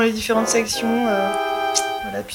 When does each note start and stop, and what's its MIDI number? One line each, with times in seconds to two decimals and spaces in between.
0.32 0.61 39
0.32 0.61 45
0.32 0.61 53
0.32 0.63 59
0.74 0.94 48
0.74 0.94 51
0.74 2.23 79
1.06 1.98 64
1.06 1.98 67
1.06 1.98 68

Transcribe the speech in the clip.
les différentes sections. Voilà, puis